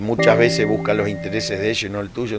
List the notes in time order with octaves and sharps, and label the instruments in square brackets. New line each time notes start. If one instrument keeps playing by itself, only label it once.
[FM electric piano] E3 C#4 G4 D5 A#6 C7